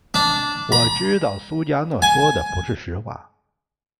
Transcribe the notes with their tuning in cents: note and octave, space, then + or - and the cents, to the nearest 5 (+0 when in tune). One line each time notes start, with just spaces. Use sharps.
D4 -10
A#5 +45
G#5 +10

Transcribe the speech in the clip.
我知道苏加诺说的不是实话。